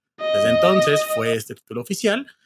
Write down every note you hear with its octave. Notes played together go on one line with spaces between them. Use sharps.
D#5